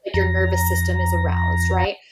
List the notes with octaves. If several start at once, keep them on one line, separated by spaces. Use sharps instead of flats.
F2 A#5